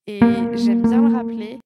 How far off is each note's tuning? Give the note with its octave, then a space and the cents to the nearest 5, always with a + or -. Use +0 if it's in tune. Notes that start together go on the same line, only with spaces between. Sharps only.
A#3 +0
A#3 -25